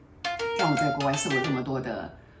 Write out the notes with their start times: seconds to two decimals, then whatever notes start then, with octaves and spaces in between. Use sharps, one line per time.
0.25 F4
0.39 A#4
0.59 F5
0.77 F5
1.00 D#6
1.13 A4
1.30 G4
1.44 D4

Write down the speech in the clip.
让我在国外受了这么多的